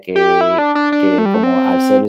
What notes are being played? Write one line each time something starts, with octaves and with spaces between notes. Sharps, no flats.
G4
E4
D4
D4
D4
A3
G3
A3
C4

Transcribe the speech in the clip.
que, que como al ser el